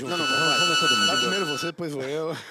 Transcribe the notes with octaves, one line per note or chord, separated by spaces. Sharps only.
E6 F#6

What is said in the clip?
Não, não, não. Vai, vai todo mundo. Vai primeiro você, depois vou eu.